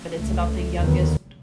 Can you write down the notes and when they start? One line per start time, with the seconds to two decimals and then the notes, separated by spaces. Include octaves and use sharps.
0.14 C#2 A3
0.79 D#2 D3 D#3 B3